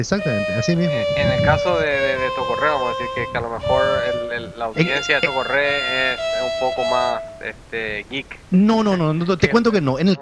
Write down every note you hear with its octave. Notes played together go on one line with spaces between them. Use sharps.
D#5
D5
C#5
C5
D5
F5
F5
E5
E5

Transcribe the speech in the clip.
exactamente, así mismo. Eh, En el caso de, de, de Tocorre, vamos a decir que, que a lo mejor el- el- la audiencia de eh, Tocorre es un poco más este, geek. No, no, no, no, te ¿Qué? cuento que no. En el